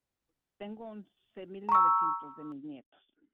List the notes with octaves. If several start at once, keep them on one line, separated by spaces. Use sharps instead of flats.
A#5 C#6 E6